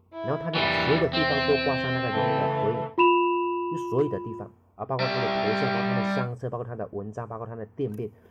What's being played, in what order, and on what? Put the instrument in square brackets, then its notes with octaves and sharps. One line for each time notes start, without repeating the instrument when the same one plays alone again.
[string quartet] E4
[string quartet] E2 E5 [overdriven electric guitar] E3 G3
[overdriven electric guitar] C4
[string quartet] C#3 E3 A3
[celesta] F4 B5 E7 F7
[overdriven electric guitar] G3 E5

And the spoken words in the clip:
然后他就把所有的地方都挂上那个名人的合影，就所有的地方啊，包括他的头像，包括他的相册，包括他的文章，包括他的店面，